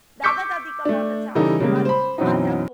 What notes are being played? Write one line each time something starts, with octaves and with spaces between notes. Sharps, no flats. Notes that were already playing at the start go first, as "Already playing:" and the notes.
C#6 D6 E6 G6 B6 C#7
A3 D4
C#3 E3 G3 D#4 A4
C#3 G3 G#3 A#3
C5 B5
F#2 B2 E3 F#3 C4 D#4